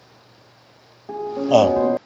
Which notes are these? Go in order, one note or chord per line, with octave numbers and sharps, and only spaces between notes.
G#4
C#4
G#4
B2
C5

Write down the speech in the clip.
Ah